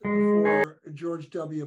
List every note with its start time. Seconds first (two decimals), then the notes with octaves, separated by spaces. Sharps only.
0.05 G#3
0.45 D#4 G#4 C#5